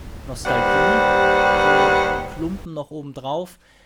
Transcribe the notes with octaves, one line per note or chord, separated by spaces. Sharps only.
D#2 G3 B4 C5 F#5